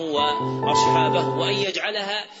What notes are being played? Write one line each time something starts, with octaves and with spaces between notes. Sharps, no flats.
A3 B5
C3
A3 A5
B5
C3 A5
A3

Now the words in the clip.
وأصحابه وأن يجعلها